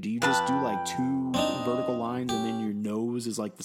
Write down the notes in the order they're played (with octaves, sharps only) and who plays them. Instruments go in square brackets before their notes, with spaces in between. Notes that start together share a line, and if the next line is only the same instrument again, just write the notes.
[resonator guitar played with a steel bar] F2 B4 A5 [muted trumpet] G5
[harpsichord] C4 D4 D#4 [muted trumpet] D#5
[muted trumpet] C#4 [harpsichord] G4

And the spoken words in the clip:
Do you just do like two vertical lines and then your nose is like the